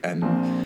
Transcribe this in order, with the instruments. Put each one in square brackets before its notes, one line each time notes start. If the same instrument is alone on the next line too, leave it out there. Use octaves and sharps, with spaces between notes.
[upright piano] A#1 A#2 F3 C4